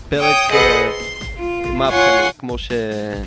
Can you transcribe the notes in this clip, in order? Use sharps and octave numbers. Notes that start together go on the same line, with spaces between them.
C#5 G5 D#6
G#4 A4 B4 C5 D#5 F#5
C6
F4
F4 C#5 F#5 G#5 C6